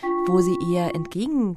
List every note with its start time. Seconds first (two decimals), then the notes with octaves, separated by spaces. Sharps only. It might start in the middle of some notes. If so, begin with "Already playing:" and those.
0.02 D4 F4 G5 C#6 B6